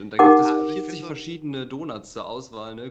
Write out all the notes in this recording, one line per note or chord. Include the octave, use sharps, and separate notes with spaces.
D#4 G4 A#4 F#5 D6